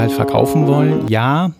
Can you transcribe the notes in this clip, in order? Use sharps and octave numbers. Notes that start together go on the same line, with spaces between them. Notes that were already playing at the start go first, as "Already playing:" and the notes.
Already playing: C#3
A#2
C3
D#3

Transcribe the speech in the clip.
halt verkaufen wollen. Ja,